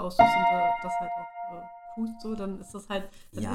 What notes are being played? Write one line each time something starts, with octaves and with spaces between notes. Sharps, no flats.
F5 A#5